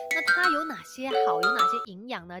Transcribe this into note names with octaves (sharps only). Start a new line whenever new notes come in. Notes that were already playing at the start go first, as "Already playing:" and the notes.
Already playing: B4 E5 G5
B6 C#7
F6 G6
E6 F#6
A4 C#5 F#5
D#6 F6
D6 E6